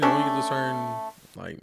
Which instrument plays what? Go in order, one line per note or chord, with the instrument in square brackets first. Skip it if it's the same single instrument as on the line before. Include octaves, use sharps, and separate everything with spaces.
[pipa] A3 C#4 D4